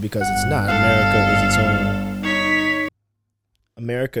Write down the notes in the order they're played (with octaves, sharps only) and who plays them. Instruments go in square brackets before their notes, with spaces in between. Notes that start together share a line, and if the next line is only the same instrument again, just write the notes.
[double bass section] G1 [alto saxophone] F#5
[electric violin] A4 [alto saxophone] F5
[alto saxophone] D#4 [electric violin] C#5 B6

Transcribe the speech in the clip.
because it's not. America is its own. America